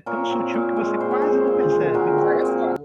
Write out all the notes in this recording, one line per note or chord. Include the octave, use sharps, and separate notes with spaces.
A#2 A#4 C#5
C4
A#2
G#3
A#2 C5
C#5
C4 G#4 C5
A#2
G#3
A#2 F#4 A#4
C4
A#2